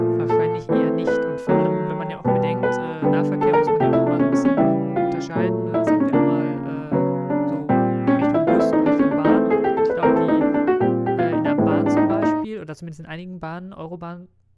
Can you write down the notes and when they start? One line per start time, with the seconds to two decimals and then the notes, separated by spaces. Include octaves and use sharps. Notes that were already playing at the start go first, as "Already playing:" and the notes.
Already playing: A#2 F3 A3
0.29 A4
0.69 E3 A3 C4
1.07 B4
1.47 D#3 F#3 A3
2.25 B2 G3 B3
2.63 B4
3.02 D3 G3 B3
3.41 A4
3.53 A#4
3.67 A4
3.80 C3 F3 A3 G4
3.93 E4
4.06 D4
4.19 C#4
4.32 C#4
4.45 C#4
4.57 C#3 E3 G3 E4
4.96 F4
5.35 A#2 F#3 A3
5.74 E4
5.87 D#4
6.00 C#4
6.13 C#3 F3 A#3 D4
6.92 C#3 F#3 B3
7.30 D4
7.69 A#2 G3 C4
8.07 C#4
8.21 D4
8.34 E4
8.47 E3 A3 C4 F4
8.59 E4
8.73 D#4
8.86 D4
8.99 C#4
9.11 D4
9.24 E3 D#4
9.27 A3 C4
9.50 G#4
9.64 G4
9.77 A4
9.90 B4
10.03 E3 A3 C4 A#4
10.16 A4
10.28 D#4
10.41 D4
10.54 D4
10.67 F#4
10.80 A#2 G3 C4 G4
11.06 G4
11.19 F4
11.32 D#4
11.45 D4
11.58 A2 E3 G#3 C4
11.71 D4
11.86 D4
11.97 D#4
12.10 E4
12.22 D#4